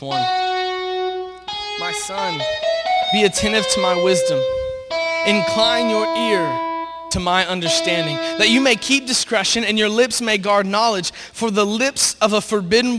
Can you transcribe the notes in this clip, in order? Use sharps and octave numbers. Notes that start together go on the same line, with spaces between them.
F#4
G#4
A4
D#5
E5
F#5
F#5
C#5
C5
E4
E4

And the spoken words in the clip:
1. My son, be attentive to my wisdom. Incline your ear to my understanding, that you may keep discretion and your lips may guard knowledge. For the lips of a forbidden